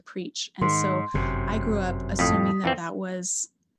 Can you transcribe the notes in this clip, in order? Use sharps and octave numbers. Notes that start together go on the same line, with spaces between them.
G#2 D#3 C6
G1 F#2 C3
F2 A2 D#6 B6
F2 E3 C4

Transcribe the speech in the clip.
preach. And so I grew up assuming that that was